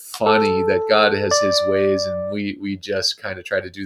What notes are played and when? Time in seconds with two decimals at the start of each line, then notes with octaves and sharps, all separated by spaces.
0.26 A4
1.31 D5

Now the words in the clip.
funny that God has His ways, and we we just kind of try to do